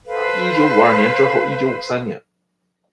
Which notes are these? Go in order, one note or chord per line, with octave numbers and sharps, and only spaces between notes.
A4 B4 C5 F5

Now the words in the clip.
啊，一九五二年之后，一九五三年。